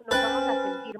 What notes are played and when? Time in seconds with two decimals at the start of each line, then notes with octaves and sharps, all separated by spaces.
0.11 C#4 B4 C5 G5 F#6 A6